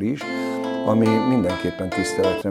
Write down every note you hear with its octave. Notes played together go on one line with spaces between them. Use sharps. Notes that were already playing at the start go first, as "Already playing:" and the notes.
A#2 A3 C4 F4
E4
D4
E4
A#2 G3 D4 F4 A4
E4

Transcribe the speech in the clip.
is, ami mindenképpen tiszteletre